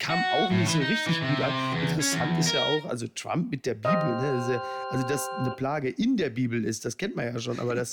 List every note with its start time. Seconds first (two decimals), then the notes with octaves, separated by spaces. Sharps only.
0.10 F#4
0.51 A2
0.66 E3
0.81 D#4
1.07 E3
1.22 C3
1.40 C3
1.72 E2
2.00 C#4
2.12 E2
2.47 A#4
3.85 G4 C5 D#5 F6